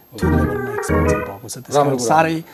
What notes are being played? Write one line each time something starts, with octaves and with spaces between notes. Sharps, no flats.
E2 D#3 A#3 G4 A#4
G4
G#4
G4
G#4
G4 A#4
E2 D#3 G#3 B3 A#4 C#5
B4 D#5